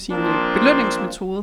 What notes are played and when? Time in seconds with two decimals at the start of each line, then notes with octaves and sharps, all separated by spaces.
0.12 F3 A#3 C4 D4